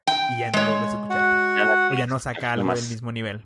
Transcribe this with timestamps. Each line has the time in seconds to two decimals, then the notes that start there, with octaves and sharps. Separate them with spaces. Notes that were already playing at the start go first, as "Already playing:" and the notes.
0.07 G5
0.53 G#3 C#5
1.10 F#4 F#5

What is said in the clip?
y ya no lo vuelves a escuchar. o ya no saca algo del mismo nivel.